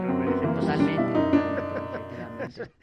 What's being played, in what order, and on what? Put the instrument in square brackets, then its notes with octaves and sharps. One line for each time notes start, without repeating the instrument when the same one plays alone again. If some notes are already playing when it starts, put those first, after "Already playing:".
Already playing: [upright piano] F#3
F#2 C4
F#2 B3
E3 A#3
G3
G3 D4
B2 E4
F#2 D#4
D4